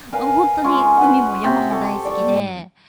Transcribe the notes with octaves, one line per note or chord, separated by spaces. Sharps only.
A#4 B4 F5 G#5
G#3 C#4 F4
B4 F#5
C3
G4 A4 C#6
D5 A5 C#6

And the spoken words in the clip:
あ本当に海も山も大好きで、